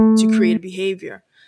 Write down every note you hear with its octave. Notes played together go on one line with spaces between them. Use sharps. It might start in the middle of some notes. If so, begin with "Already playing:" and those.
Already playing: A3